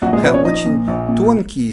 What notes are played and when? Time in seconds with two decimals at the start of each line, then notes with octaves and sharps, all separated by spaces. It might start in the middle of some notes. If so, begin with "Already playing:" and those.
0.02 A#1 F#3 F#4
0.13 G#3 G#4
0.24 F3 B3 B4
0.34 C#4 C#5
0.44 F3 D#4 D#5
0.66 A#2
0.88 A#1
1.09 A#2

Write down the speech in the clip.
Очень тонкие,